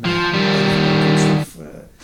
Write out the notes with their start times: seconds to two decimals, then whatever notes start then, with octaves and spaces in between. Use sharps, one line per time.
0.05 F3
0.33 D#3 G3